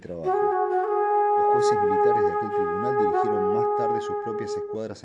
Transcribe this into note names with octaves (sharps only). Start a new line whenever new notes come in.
F#4
G#4
F#4
F#4
A4
G#4
G#4
F#4
G#4